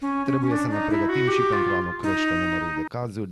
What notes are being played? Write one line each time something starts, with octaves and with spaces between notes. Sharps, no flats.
C#4
C#4
C#4
D4
D#4
E4
F#4
G4
F4
D#4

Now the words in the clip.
Trebuie să ne pregătim și pentru a nu crește numărul de cazuri.